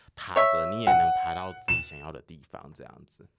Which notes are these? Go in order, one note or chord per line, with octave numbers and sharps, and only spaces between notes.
C#5 E5
F#5
E7